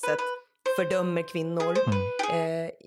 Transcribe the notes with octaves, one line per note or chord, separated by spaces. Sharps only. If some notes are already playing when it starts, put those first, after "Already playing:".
B4
B4
C5
G#4
C5
B4
G4
G#4